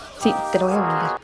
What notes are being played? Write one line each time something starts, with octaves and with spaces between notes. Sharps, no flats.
A#3 D#4 G4
B2 F#3 A#3 F4 G#4